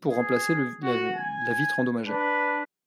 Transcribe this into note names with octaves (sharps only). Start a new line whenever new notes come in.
G#4
F#4
G#5
D4 B4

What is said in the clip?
pour remplacer la vitre endommagée.